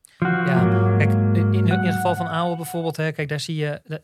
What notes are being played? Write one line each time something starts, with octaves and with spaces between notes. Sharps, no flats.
F3 F#4
G#2 F#3 A#3
F#5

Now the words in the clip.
Ja, kijk, in, in het geval van Ahold bijvoorbeeld, hè, kijk, daar zie je, da-